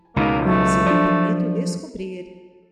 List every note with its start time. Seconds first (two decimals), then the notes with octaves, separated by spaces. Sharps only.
0.16 C#2 B2 G#3 A#3 D#4
0.47 F#3 A3
0.86 F3 D4 D5